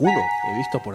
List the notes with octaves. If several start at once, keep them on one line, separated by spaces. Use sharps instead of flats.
F#5 G#5 A#5 B6